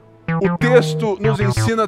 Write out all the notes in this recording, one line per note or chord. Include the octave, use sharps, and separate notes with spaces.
E3
F3
D#3
C#3
B2
A2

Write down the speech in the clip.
o texto nos ensina